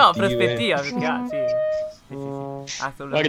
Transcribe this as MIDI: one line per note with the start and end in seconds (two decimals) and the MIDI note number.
0.15 0.72 74
0.90 1.27 59
1.30 1.88 75
2.11 2.65 49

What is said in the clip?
No, prospettiva, perché ah, sì. Sì, sì, sì. Assolutamente.